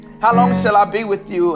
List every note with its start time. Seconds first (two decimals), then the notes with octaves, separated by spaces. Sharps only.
0.31 F#2 C#3 F#3